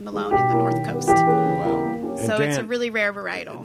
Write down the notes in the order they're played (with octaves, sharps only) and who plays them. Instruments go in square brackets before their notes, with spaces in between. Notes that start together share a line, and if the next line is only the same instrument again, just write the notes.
[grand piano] G#3 D#4
[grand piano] B2 [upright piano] G4
[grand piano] A#3 E4 A#4 C#5
D#3
G3 B3 G4 B4
[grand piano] E3 [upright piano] G4
[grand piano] A#3 C#4 G#4 B4
C#3
G3 B3 E4 A#4
A#3
C#4 G4